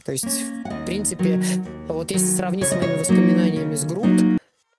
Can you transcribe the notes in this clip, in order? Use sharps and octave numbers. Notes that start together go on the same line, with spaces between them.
A#3 C#4
F#5
D#2 D#5
D#3 F#3
D#2
D#3 F#3
C#3 C#5
D#5
C#5
F#3 A#3 D#4
C#3
F#3 A#3 D#4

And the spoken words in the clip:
То есть в принципе, вот если сравнить с моими воспоминаниями с Грут,